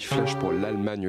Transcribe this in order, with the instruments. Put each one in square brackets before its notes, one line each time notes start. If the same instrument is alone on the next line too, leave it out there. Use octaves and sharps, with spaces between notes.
[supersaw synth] C#3 [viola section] G4